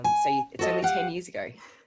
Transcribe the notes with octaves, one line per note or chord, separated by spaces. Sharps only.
G#5
F#4 A4 D#5
G4 F5 F#5